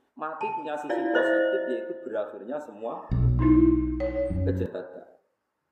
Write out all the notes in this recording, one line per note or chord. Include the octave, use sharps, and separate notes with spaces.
A5
E4 F4 D5 F5
E4 C5 D#5 E5
B1
D#4 E4
C#5
F#2